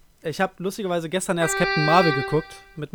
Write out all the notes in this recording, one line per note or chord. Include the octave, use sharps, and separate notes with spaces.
G4